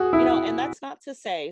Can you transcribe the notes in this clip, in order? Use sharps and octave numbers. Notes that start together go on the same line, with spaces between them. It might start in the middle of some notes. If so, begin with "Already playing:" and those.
Already playing: F#4 G#4
E4